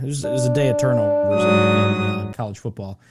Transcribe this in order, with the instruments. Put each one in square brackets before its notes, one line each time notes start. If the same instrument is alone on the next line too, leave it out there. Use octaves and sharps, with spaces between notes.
[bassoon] D4
[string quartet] G#2 F#3 D#6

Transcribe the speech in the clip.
It was, it was a day of turnovers in in uh, college football.